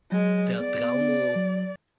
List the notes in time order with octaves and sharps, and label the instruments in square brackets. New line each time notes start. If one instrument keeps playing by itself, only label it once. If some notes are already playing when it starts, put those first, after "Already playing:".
[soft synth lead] F#3 [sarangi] G#3
[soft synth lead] B3 [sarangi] D5
[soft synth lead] F#3